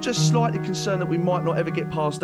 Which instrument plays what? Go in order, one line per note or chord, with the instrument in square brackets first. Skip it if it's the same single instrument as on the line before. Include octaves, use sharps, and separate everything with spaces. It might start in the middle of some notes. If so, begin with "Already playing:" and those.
Already playing: [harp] F#3 D#4
D#3
F#3
F#3
D4
F#3